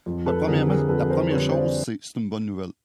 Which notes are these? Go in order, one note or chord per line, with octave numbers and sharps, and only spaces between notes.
F2
A4 B4
D3 G3 C4 G#4 A#4
G#4 A#4
F2 A4 B4
A#4 C5
D3 G3 C4 B4 C#5
C5 D5